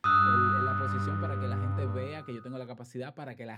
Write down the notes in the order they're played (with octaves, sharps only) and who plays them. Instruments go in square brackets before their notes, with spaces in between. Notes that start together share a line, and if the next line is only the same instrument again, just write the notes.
[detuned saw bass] G2 [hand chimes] D#6 E6 F#6